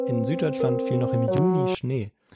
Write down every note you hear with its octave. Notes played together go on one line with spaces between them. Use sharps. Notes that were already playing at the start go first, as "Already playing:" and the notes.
Already playing: C4 B4
A#4
F#3 C#5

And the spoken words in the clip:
In Süddeutschland fiel noch im Juni Schnee.